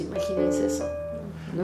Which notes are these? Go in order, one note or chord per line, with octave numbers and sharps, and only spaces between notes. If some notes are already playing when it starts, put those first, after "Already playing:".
D5
D4 A4 C5
D5